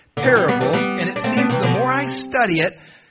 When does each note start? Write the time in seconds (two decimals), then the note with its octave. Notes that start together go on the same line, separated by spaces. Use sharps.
0.17 D3
0.23 C3 E3
0.35 E3 G3
0.48 G3 B3
0.61 E3 G3
0.73 G3 B3
1.16 D4
1.24 A3 C4
1.37 B3 D4
1.49 C3 E3
1.63 B2 D3
1.75 C3